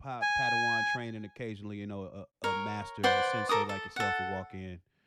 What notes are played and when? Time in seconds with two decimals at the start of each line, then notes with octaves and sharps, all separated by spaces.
0.22 G#5
2.44 A#4 C#5
3.03 B4 C5 D5 F#5
3.49 A4 A#4 D6 D#6
3.69 A4
3.96 A4 F#5